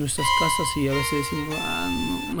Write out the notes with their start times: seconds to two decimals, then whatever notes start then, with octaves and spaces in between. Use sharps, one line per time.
0.18 B5 C6
0.90 A#4 C6
1.50 A5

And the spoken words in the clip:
nuestras casas y a veces decimos, ah, no,